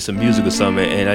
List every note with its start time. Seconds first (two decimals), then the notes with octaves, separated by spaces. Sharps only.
0.16 A3 C4
0.56 A#3 D4